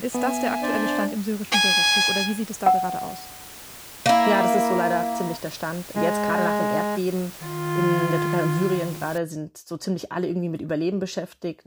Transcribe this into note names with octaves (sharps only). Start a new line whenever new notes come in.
B3 E5 G#5
D4 C5 D5
G#5
F#5
A#3 E4
G#3
D#3 F4